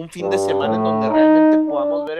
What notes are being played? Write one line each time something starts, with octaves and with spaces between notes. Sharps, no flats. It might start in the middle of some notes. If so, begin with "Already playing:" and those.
G2
A2
D#4
D4